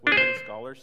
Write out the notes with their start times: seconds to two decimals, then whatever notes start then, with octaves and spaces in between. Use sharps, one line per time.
0.07 D4
0.12 G#4
0.17 C5